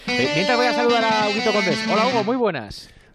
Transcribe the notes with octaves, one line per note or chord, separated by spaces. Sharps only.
B3
D4
C4
C4
B3
C4
B3
A3
A3
A3
G3
F#3
C3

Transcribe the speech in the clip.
Eh, mientras voy a saludar a Huguito Condés. Hola, Hugo, muy buenas.